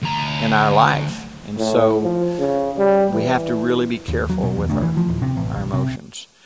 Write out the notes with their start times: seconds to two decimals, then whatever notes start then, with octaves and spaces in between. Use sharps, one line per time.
0.02 D2 A#5
1.58 A2
2.04 F3
2.39 C#3
2.78 G3
3.13 E3
4.08 D#2
4.30 F#3
4.43 B2
4.57 E2
4.70 D2
4.82 E3
4.97 F3
5.08 D#1
5.22 C3
5.37 A1
5.56 B1
5.73 C3